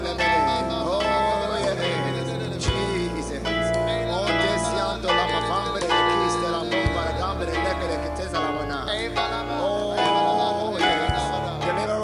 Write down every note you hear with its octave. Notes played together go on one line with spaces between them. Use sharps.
E4 A4 E5 A5
E4 A4 E5 A5
C#4 G#4 B4
C#4 G#4 B4
E4 G#4 B4 E5
E4 G#4 B4 E5
G#4 B4 D5 A5
G#4 B4 D5 A5
A3 C#4 E4 G#4
A3 C#4 E4 G#4
G#4 C#5 F#5
G#4 C#5 F#5
E4 G#4 B4 F#5
E4 G#4 B4 F#5
A3 D4 G#4